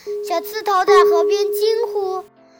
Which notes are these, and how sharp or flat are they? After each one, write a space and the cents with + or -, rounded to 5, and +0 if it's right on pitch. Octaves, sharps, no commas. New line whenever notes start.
G#4 -5
G#4 -10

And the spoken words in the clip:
小刺头在河边惊呼